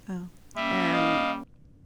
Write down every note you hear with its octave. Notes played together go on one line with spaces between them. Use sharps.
G3 A#3 C#4 E5
D#5 F5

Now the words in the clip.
Ja. ehm,